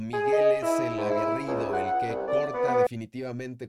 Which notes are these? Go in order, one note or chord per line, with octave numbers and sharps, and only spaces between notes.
G#4
D#5
E4
G#2
E4
C#2
F#5
C2
D5
B3
B3